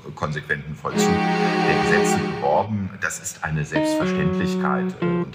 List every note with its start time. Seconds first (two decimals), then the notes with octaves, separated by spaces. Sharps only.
0.92 F3 G#3 D#4 F#4 G4
3.76 D#4
4.02 F#3
5.02 F3